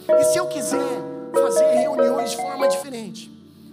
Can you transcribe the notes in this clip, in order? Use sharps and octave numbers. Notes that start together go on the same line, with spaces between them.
F4 B4 D#5
C#4 F4 B4
F4 A#4 C#5
D#5
F5
F4 A#4 C#5
F5
F#5
F#4 C#5 G#5